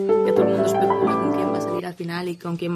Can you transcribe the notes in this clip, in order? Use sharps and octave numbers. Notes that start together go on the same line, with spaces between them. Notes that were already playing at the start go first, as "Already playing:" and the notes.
Already playing: G3
A4
G3
B4
A1 D5
G3 E5
G5
G3
B5
A1
D6
D4
A1